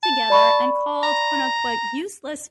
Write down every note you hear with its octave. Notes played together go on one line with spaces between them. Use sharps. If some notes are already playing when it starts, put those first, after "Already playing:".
A5
D5 B5 C#6
A#5